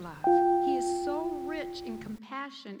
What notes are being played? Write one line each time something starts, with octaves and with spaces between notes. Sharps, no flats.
F4 G5